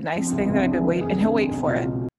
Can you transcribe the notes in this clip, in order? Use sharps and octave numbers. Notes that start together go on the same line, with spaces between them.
F3 C4
C4
C2
B3
C2 C4
D4
F3 G#4
D#3 B4
F1 G#4
F1 D4
F2 C4
B1 D#4
B2 F4
B2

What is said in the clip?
nice thing that I've been waiting, and he'll wait for it,